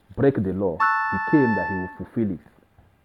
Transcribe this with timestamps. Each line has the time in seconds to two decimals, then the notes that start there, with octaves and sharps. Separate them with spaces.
0.80 A5 C#6 E6 F#6